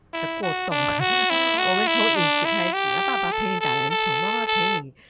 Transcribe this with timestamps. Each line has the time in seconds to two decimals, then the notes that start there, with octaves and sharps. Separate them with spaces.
0.13 E4
0.43 F#4
0.71 D4
1.00 F#4
1.30 E4
1.59 F#4
1.87 E4
2.16 D4
2.45 E4
2.73 G4
3.32 A4
3.61 A4
3.90 A4
4.47 A4